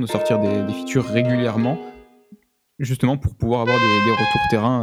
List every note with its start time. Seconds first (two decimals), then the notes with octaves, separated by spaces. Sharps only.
0.09 D#4 F4 A4 A#4
0.46 C4 G5
0.69 C4
1.00 D#5 C6
1.25 A#3 G4
1.60 B3 G#4
3.67 C5
4.17 G#5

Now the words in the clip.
de sortir des, features régulièrement, justement pour pouvoir avoir des, retours terrain